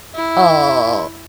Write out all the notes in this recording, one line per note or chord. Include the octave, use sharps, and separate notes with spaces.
E4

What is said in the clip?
呃，